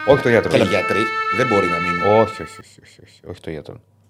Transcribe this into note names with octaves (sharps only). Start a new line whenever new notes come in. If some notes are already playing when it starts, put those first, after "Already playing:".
Already playing: D#4
A4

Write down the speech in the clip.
Όχι το γιατρό. Οι γιατροί δεν μπορεί να μείνουν. Όχι, όχι, όχι, όχι, όχι, όχι το γιατρό.